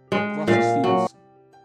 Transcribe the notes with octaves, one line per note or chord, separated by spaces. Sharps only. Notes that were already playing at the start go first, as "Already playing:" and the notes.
G#3
A#2 F5
F#3